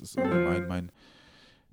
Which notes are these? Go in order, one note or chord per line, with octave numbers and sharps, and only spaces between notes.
C4
A4
F3